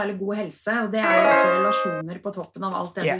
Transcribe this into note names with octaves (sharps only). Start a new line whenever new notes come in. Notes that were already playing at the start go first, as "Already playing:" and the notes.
E4
C#5
D#5
C#4
C5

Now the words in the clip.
eller god helse, og det er jo også relasjoner på toppen av alt det yeah.